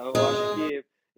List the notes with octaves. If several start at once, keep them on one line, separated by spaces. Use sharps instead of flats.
G#3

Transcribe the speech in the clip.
Eu acho que